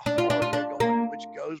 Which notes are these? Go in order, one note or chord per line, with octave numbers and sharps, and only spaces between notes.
D4
F4
D4
F4
D4
A#3